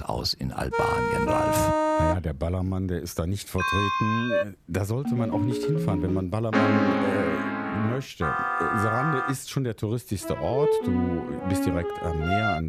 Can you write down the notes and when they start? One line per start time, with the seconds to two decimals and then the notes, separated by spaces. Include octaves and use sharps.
0.72 A#4
1.26 D#4
3.58 C6 C#6 G6 D#7
4.30 D5
5.05 A#3
5.18 C#5
5.32 D4
5.51 G#4
5.63 G#4
5.75 E3
5.90 D4
6.08 F#4
6.53 A2 G#3 C4 C#4
8.21 B3 F4 G4 C5
10.21 E4
10.52 A4
10.84 B3
11.39 C#4
11.85 G#4
12.25 F5